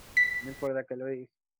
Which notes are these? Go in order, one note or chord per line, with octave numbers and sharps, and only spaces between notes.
B6